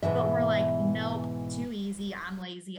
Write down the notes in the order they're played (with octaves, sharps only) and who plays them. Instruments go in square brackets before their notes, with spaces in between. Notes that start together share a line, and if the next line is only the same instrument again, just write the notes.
[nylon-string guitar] G#2 B2 E3 E5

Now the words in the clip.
But we're like, nope, too easy. I'm lazy.